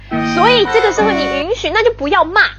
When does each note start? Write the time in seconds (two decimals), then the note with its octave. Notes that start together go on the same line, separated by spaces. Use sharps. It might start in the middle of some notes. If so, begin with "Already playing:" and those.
0.11 D#3 A#3 E4 D#5 G5
0.65 A4 C5 F#5 B5 A#6
0.97 G3 C#4 F#4 D5 D#5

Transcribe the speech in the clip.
所以这个社会你允许，那就不要骂。